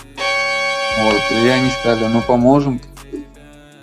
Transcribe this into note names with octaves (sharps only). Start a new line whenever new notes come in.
C#5 G5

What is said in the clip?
Вот. И они сказали, ну поможем.